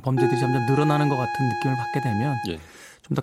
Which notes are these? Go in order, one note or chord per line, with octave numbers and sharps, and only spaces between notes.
F4 G#5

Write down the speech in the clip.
범죄들이 점점 늘어나는 것 같은 느낌을 받게 되면 예. 좀더